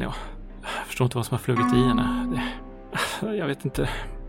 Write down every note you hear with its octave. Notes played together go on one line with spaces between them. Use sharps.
B3 C#6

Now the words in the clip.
Ja. Jag förstår inte vad som har flugit i henne. Det, jag vet inte.